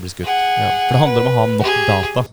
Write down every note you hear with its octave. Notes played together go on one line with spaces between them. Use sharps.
G#4 F#5
B4
G4 G#4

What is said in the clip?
bli skutt. Ja, for det handler om å ha nok data.